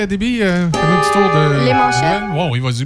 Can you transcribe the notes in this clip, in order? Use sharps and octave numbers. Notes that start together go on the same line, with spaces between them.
G4 G#4 D5
F#5 G#5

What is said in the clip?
Euh, Déby, euh, fais-nous un petit tour de. Les de manchettes. nouvelles. Ouais, oui, vas-y.